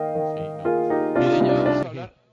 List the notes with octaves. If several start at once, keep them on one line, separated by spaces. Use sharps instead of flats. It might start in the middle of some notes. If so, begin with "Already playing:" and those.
Already playing: D#3 A#3 D#5 F5 G5
D#3
D#3
A#3 F4 G#4
A#3 D#4 G4
C3 D4 F4
F4
D#4
C2
D4
D4